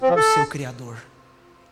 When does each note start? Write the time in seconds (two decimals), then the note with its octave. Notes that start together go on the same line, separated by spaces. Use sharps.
0.02 C4
0.09 F3
0.16 A4